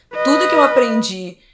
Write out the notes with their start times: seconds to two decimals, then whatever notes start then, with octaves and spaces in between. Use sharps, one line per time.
0.15 B4 D#5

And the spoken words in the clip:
tudo que eu aprendi